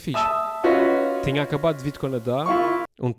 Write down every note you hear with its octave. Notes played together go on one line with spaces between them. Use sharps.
E5 A5 D#6 E6
C#4 F4 F#4 B4 D#5
E4 F4 F5 C#6